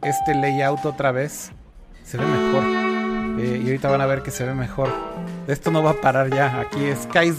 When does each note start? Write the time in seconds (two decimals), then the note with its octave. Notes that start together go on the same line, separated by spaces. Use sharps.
0.03 G5
2.19 A3 F#4
3.88 G3 D#4 G#4 F5 C#6 E6
4.34 G5
4.85 E3 G3 A3 G4 A4 A#4 A#5
5.17 F3
5.66 G#4
6.32 G#4
6.72 G#2
6.92 A#2
7.10 D6